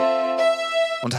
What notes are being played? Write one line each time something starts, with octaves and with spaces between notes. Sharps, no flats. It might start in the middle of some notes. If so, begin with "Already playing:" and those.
Already playing: C4 F4 A4 E5
E5